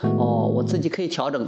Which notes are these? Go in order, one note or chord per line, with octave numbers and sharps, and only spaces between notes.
A2 D#3 G#3 A3 B3 F#4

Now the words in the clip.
哦，我自己可以调整。